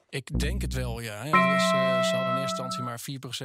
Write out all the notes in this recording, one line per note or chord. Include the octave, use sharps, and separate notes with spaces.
B1
F#3 E5 C6 E6 A#6 D7